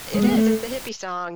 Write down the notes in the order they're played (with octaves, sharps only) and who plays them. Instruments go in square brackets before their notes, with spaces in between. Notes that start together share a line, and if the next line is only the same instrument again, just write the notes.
[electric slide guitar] G#3
B3
A3